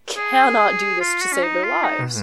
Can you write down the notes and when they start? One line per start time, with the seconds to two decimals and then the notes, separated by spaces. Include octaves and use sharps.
0.17 G#4
1.00 F4
1.21 F#4
1.33 C#4
1.43 D#4
1.64 F4
1.84 D#4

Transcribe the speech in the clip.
cannot do this to save their lives